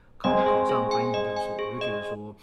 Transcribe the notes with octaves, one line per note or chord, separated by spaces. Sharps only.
G#3 C4 D#5
G#4
G#4
G#5
D#5
G#5
G#4
D#5